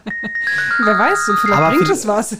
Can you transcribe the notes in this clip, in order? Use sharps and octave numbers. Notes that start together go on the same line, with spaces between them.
A#6
A#6
G#6
F#6
F6
D#6
D#6
C7
D#7